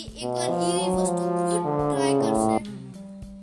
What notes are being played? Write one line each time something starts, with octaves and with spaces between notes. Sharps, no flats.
B2
F3
F#3
F3
D3
C#3
A2